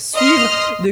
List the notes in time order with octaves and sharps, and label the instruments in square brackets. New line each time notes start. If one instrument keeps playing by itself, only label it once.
[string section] D#5 C6 D#6 F6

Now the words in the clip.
suivre, de